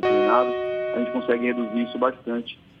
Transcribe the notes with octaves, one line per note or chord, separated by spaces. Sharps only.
F#4 D#5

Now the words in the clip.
e treinado, a gente consegue reduzir isso bastante,